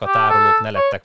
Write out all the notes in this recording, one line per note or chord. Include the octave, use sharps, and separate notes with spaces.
G4
A4
C#5